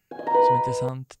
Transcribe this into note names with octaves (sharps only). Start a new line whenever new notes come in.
G#5
D#5
A#5
B4